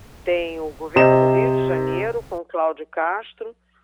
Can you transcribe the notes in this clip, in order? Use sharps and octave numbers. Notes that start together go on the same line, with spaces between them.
C3 C5 D#5 E7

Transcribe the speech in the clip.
tem o governo do Rio de Janeiro com Cláudio Castro,